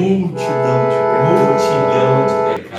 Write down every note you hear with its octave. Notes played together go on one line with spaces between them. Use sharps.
A3 G#4 A4 B4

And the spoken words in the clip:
Multidão de pecados. Multidão de pecados.